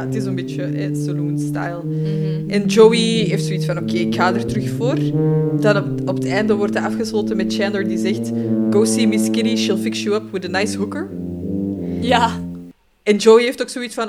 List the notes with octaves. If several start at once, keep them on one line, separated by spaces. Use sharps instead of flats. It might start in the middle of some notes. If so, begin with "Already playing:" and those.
Already playing: C3
D3
D#3
G3
F3
D#3
A2
A#2
C3
D3
D#3
D3
C3
A2
A2
A2
A#2
A2
G2
F2
G2
F2